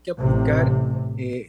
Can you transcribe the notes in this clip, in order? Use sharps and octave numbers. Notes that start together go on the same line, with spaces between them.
A1 C3